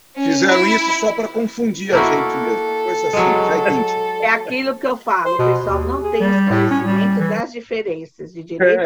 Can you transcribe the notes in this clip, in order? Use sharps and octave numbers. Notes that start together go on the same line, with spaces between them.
C#4
E4
A#3 E4 F#4 A4
F#3 G#3
C5
B2
D#2
G#4
G3
A2
C#4
G3
E3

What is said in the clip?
fizeram isso só para confundir a gente mesmo. Coisa simples, já entendi. É aquilo que eu falo, o pessoal não tem esclarecimento das diferenças de direito é.